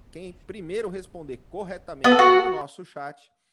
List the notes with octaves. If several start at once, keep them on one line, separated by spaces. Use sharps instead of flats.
B3
A4
F#4